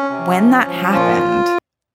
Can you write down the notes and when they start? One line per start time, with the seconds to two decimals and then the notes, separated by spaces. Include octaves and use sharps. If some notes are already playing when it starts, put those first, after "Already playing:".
Already playing: C#4
0.10 C3
0.38 F3
0.66 F3
0.94 A#2 F4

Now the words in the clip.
when that happened